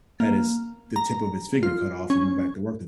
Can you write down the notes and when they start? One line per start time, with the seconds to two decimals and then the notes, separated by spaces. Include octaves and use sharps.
0.20 A#3
0.96 A#5
1.63 F4
2.10 C#4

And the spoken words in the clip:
had his the tip of his finger cut off and went back to work the